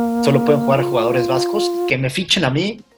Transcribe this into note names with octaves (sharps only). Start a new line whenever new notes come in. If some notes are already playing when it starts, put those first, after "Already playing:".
Already playing: A#3
F4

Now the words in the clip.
solo pueden jugar jugadores vascos, que me fichen a mí